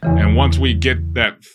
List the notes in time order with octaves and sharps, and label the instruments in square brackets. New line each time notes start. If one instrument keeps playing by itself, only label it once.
[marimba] E2 C#3 E3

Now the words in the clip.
And once we get that